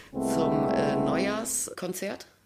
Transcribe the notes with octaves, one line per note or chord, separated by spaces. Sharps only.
C2 G#3 A3 B3 C4